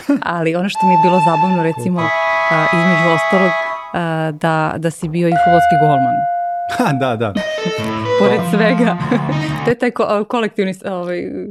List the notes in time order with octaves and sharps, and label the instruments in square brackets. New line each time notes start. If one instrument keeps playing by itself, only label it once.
[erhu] A5
[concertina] E5 G#5 B5 C#6 D#6
[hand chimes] F5 F#6
[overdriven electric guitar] D#5
A4
A2
B4
F3
D2
D#4
D2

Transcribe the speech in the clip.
ali ono što mi je bilo zabavno recimo uh, između ostalog uh, da, da si bio i futbolski golman da, da. Pored Pa- svega, to je taj ko- kolektivni ovaj,